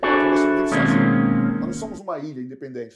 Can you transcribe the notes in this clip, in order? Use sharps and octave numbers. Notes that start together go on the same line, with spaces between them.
D4 E4 F#4 G#4 A4 C5
B2 D#3 G#3 A#3 C4 C#4